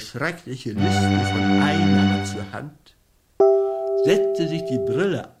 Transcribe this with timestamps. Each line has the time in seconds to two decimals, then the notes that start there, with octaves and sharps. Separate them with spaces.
0.74 G2 F#5
3.40 G4 E5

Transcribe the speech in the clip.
schreckliche Liste von Einnahmen zur Hand, setzte sich die Brille